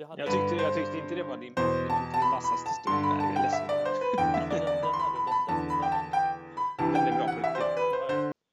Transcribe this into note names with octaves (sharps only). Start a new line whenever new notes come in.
G2 D3 B4
C5
E2 B2 C5
A5
A5
B5
B5
A5
G2 D3 C6
B5
A5
G5
E5
D5
C5
B4
E2 D3 G5
E5
D5
D5
B5
C6
B5
B5
A5
B5
E2 D3 A5
B5
G5
A5
G5
B5
D2 C3 E3 A5
G5
G5
F#5
E5
C5
D5
B4
C5
D3 C5